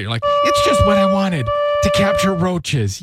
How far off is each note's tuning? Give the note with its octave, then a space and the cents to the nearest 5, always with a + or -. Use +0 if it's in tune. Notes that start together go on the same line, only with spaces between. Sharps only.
D5 -25
D5 -10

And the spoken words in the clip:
You're like, it's just what I wanted to capture roaches.